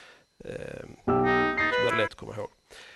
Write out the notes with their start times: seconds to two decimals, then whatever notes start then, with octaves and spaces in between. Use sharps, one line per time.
1.07 B1 G4 E6
1.24 D#4
1.58 D#4 A6 C7
1.72 B4
1.90 E4